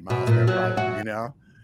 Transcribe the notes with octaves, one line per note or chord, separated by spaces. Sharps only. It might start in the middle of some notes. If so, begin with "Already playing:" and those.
B2
A#2
F#3
F#4